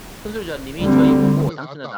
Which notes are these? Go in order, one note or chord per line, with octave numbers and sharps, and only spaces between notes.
D2 D3 G3 C4